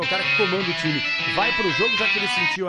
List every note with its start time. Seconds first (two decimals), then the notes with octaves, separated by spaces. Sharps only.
0.02 C4
0.22 C#3
0.61 E3
0.86 D4
1.05 E5
1.20 E3
1.42 E4
1.70 C5
1.98 G3
2.17 B3
2.37 D#4